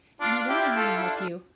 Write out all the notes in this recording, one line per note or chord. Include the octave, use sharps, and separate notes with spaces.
D4 F4
E4 G4
F4 A4
E4
D4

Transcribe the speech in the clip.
and I don't know how to help you.